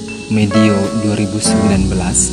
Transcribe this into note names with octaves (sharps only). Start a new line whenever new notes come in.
E7
C#5 E5
F2 A2 G3 A3 G5